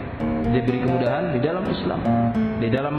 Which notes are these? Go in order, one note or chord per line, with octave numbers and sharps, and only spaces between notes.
D#2
A#3
B3
F3
D5
G3
A#2
A3